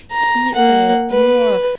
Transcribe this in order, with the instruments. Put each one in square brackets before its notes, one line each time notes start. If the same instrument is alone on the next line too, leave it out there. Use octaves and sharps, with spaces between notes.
[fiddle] A#5
A#3 F#5
B4